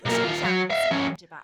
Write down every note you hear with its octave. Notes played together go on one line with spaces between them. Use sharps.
B1 A#3
D#2 F4
F#3
E5 F5
F3 C#4